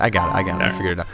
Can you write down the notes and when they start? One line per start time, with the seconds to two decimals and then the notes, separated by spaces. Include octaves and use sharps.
0.16 C#3 A5 C6
0.47 F#3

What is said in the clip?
I got it. I got it. I Alright. figured it out.